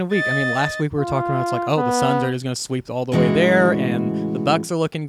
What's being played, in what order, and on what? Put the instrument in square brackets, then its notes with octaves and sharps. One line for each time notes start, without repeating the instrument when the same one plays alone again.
[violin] D#5 A6
[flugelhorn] F4
B3
[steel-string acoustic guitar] A2 C#3 E3 G#3 F#4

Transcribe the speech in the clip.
a week. I mean, last week we were talking about it's like, oh, the Suns are just going to sweep all the way there, and the Bucks are looking